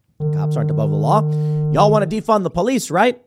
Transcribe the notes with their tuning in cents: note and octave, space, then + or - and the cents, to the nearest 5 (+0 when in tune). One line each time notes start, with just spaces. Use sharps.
D#3 -45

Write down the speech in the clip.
Cops aren't above the law. Y'all want to defund the police, right?